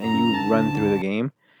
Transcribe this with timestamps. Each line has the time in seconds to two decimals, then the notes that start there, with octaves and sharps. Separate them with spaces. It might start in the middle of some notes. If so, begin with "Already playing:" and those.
Already playing: F#2 F#3 A#5
0.13 C#3
0.34 D3 A5
0.54 D2
0.74 G#2